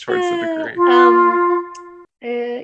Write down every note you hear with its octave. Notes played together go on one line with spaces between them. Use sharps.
F4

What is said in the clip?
towards the degree. Um, uh,